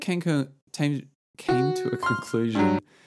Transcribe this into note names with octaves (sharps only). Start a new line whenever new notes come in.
F#4
C6 F6
G2 F#3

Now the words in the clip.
came, co- came came to a conclusion.